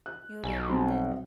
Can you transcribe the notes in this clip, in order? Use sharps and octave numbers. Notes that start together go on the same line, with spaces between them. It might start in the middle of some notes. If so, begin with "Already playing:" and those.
F#6
B1 G#5
B2 G3 C4